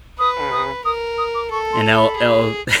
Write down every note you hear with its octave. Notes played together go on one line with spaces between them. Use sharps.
B4 D#6
D#6
A#4 D#6
D#6
D6
A4 C#6
C6
B5
G#4